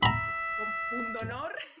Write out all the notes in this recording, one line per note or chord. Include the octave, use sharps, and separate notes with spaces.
E5 A#5 B5